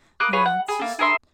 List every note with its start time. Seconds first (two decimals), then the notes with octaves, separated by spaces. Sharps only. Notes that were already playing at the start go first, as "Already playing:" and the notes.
0.20 A#3 D6 D#6 F#6
0.33 F4 G#4 B4 C#5
0.46 F#5
0.68 G#4
0.80 A#3 A4
0.99 G#4 A#4 E5 C6